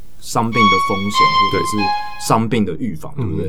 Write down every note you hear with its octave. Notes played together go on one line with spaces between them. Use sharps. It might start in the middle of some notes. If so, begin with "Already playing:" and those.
C#6
C6
G#5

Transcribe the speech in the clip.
伤病的风险，或者是伤病的预防，对，不对？